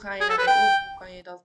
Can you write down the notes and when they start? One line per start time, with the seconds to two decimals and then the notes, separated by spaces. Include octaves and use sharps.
0.21 G#4
0.30 A4
0.38 B4
0.47 G5